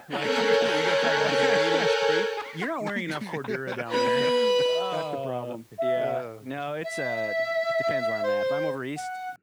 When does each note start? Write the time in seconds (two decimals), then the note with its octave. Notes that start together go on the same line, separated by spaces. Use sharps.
0.16 A4 A#4 C#5 G#5 F#6 G6
3.88 B4 B5
5.79 E5
6.84 E5
8.23 C5
8.96 F#5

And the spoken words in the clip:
Like we got talking like an eight inch cape. you're not wearing enough cordura down there that's the problem Yeah. Uh. no, it's uh it depends where I'm at. If I'm over east,